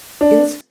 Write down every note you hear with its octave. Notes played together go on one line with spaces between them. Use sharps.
D4